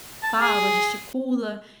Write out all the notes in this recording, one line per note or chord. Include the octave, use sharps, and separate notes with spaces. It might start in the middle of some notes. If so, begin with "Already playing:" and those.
A5
G#4